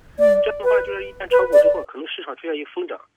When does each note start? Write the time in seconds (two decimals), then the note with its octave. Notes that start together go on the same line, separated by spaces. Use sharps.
0.19 D5
0.64 B4
1.31 B4
1.53 D5